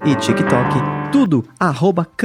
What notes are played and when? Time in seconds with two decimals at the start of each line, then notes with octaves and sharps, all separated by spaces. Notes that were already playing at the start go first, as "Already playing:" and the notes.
Already playing: A2 G3
0.11 A2
0.28 G3
0.47 D2
0.65 D3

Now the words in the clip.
e TikTok, tudo arroba